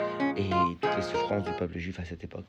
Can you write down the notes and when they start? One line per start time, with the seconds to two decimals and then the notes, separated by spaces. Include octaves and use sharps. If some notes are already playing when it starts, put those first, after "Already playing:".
Already playing: A#2 F3 G#3
0.20 C#4
0.51 F4
0.83 A#2 F3 G#3 G#4
1.14 A#4
1.46 G#4